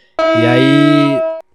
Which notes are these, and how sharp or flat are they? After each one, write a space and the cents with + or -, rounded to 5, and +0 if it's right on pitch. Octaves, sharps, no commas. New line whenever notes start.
E4 -35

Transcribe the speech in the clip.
E aí